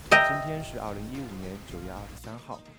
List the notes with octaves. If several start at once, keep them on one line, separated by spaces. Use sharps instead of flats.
D#5 E5 G5 A#5